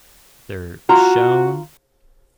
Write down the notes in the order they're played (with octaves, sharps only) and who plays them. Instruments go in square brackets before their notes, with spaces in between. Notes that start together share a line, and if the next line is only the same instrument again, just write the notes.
[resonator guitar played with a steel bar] F4 A#5 [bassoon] F#4